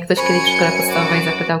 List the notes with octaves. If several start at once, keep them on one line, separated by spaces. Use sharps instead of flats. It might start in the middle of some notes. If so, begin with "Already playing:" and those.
F#2 C5 G#5 B5 C#6 C#7
F#4 D6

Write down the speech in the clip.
ktoś kiedyś w szkole podstawowej zapytał,